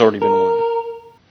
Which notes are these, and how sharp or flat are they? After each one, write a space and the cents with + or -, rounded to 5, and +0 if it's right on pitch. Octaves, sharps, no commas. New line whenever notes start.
A#4 -10